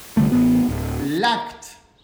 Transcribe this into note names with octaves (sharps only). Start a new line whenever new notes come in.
C2 D3 G3 A3
A1 B3
D1